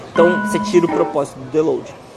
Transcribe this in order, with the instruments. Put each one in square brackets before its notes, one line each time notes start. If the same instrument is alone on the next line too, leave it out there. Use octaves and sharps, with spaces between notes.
[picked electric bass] G#3 A3 [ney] B5 [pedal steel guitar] C6 F#6
[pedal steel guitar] D#4 F#4 [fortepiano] A4 D5 G5